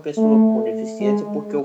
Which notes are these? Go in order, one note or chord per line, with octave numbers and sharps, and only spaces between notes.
A3
G#3